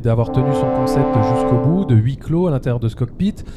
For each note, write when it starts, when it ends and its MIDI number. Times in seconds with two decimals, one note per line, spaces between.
0.24 1.99 50
0.24 1.99 60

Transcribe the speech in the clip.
d'avoir tenu son concept jusqu'au bout, de huis clos à l'intérieur de ce cockpit